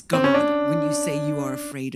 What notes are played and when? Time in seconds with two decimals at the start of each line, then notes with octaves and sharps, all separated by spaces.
0.13 C4
0.24 C#4
0.34 D4